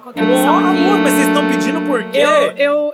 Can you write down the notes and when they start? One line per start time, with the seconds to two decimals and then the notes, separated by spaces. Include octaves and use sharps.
0.16 F#3 A3 A#3 D4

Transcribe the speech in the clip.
contribuição aqui? Amor, mas vocês estão pedindo por quê? Eu, eu,